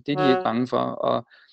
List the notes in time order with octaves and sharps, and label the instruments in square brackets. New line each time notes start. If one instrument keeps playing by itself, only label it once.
[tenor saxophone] F#3